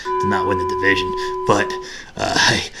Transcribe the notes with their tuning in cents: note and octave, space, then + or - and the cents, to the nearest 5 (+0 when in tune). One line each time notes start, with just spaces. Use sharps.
F#4 +5 B5 +20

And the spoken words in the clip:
to not win the division. But uh, I